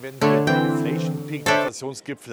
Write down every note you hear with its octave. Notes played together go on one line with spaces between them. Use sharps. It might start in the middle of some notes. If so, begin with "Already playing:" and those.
D3 A3 C#5
E3 C4 G5
D4 A4 C5 C#5 E5